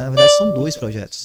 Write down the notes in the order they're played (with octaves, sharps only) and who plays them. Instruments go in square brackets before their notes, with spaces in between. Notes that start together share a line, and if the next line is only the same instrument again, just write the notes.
[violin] D5